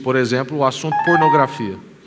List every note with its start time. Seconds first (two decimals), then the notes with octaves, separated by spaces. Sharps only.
0.92 G#5
0.99 A5
1.07 G#6
1.14 G5
1.22 A#5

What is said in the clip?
Por exemplo, o assunto pornografia.